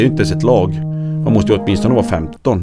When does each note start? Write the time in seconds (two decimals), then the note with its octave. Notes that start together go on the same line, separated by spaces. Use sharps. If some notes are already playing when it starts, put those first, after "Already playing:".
Already playing: D#3
1.30 G#3
1.49 A#3
1.69 G#3
1.89 A#3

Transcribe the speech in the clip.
är ju inte ens ett lag. Man måste ju åtminstone vara 15